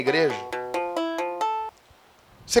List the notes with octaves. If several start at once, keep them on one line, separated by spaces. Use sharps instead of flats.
B3
B2
B2
F3
E4
F3
A4